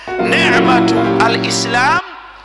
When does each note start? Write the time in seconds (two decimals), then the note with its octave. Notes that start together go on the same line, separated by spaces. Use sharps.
0.08 F#4
0.18 A#2 F#3 A#3 C#4 F4
0.30 F4
0.42 F#4
0.47 E4
0.53 A#2 F#3 A#3 C#4 F4
0.65 E4
0.75 F#4
0.87 A#2 F#3 A#3 C#4
0.96 F4
1.04 G4